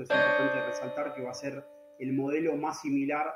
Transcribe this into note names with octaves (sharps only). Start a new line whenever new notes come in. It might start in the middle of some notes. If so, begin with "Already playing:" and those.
D4 C5 C#5 D#5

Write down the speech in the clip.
es importante resaltar que va a ser el modelo más similar